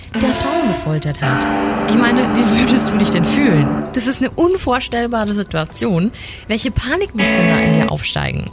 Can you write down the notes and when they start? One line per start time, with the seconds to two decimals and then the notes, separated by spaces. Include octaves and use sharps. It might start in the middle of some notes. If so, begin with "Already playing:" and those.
0.15 A3 C4
0.29 E4 F4
1.23 D2 G2
7.19 A3 B3 C#4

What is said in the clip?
der Frauen gefoltert hat. Ich meine, wie würdest du dich denn fühlen? Das ist eine unvorstellbare Situation. Welche Panik muss denn da in dir aufsteigen?